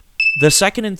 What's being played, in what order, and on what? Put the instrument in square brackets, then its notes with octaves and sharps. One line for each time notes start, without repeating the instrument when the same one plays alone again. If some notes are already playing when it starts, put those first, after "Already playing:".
[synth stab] E7